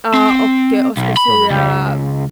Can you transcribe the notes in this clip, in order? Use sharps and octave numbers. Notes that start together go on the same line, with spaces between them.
C4
B1
B5
C#2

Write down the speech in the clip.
Ja, och eh, Oscar Schia